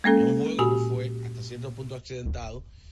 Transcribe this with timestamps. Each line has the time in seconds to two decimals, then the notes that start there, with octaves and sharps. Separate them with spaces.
0.04 G#3 A#3 C#4 A4
0.59 A#2 F#4 G4 G#5